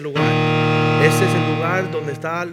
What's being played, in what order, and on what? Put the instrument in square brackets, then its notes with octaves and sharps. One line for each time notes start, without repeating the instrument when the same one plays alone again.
[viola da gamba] A#2 D#3